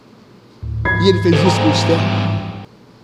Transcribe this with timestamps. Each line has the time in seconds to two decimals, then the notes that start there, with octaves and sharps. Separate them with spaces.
0.63 D2 A2
0.85 G#2 E3 F3 B5 G#6 C7
1.33 E2 G2 A4 C5
1.45 C5 G5 A#5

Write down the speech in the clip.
e ele fez isso com Esther,